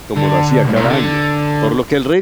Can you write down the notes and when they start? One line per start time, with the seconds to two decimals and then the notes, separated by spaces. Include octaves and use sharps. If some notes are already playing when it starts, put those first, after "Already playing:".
0.16 D3
0.69 G#2
0.76 A#2
0.83 C3
0.90 D3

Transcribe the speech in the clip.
como lo hacía cada año. Por lo que el rey